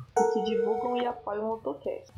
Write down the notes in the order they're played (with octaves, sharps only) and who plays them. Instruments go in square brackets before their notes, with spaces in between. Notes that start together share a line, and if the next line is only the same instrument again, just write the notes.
[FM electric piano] A4 A#4 F#5